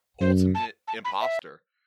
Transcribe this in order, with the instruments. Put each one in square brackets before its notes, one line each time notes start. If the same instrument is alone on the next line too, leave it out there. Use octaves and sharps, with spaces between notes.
[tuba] F#2 [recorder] C5
[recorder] A5
A5
B5
E5